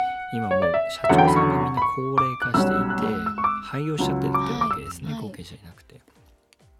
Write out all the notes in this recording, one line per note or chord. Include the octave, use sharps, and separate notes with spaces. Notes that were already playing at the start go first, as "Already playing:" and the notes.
Already playing: F#5
C#5
D5
E5
E5
E2 D3 F#3 C#4 F#5
G5
B5
C#6
B5
C#6
D6
F#6
B1 B2 G3 C#4 E6
F#6
E6
C#6
D6
C#2 C#3 F#3
D6
D6
E6